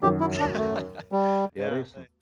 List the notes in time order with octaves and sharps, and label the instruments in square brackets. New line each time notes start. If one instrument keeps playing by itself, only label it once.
[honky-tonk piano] F#2 D#3 F#3 [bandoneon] G4
[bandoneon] E4
D4
A3
G3